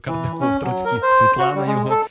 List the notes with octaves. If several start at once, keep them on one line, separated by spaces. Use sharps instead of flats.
E3
C#4
F#3
A#4
C5
F#4
G3
G#3
A4